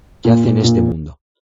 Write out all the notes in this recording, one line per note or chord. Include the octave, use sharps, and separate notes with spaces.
A#2
A#2
A#2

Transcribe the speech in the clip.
¿qué hace en este mundo?